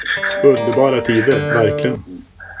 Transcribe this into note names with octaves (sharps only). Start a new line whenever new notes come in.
G3
A#3
D3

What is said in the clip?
underbara tider, verkligen.